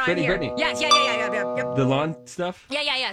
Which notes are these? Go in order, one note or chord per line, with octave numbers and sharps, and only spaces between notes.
B2
D6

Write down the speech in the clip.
I'm Brittany, here. Brittany, Yes, yeah, yeah, yeah, yeah, yeah, yep. the lawn stuff. Yeah, yeah, yeah.